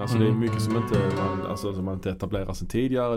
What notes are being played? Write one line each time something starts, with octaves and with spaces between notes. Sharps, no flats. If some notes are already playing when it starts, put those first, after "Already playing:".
Already playing: B2
A2
B2
C3
E3
F#3